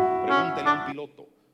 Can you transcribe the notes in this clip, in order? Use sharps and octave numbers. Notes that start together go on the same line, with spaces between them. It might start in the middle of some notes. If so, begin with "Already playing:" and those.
Already playing: E4 F#4
C#4
D4